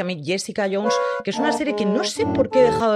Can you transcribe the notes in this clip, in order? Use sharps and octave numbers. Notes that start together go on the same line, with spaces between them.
B4 C#5 F5
D3 A#3 D#4 A5
G#3
F#2 A2 D4
D#2 A4 A5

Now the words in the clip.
a mí Jessica Jones, que es una serie que no sé por qué he dejado